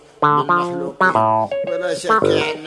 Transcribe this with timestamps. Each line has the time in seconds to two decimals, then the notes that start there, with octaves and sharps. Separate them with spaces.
0.22 D3
0.49 F3
1.01 F#3
1.15 A2
1.52 C#5
1.67 C#5
2.09 A3
2.22 G1
2.41 A#4